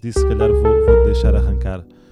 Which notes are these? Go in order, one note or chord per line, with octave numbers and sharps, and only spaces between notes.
C#2 G4
G#4
C#2
A4
B1 A#4
B1